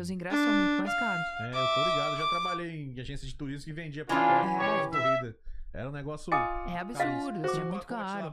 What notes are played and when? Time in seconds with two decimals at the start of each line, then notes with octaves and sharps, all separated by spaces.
0.31 D4
0.87 F5
1.53 E5 D6
2.18 D6
4.09 E3 C#4 D4 F4
4.58 G4 C#5
4.93 E5
6.32 F4 D#5 G#5 D6 D#6 C#7
7.00 F4 D#5 F5 F#5
7.44 F#4 C5 D6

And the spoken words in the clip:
os ingressos são muito mais caros. É, eu tô ligado. Já trabalhei em agência de turismo que vendia pacote É, para as então. corridas. Era um negócio É absurdo, assim, é muito pacote lá caro.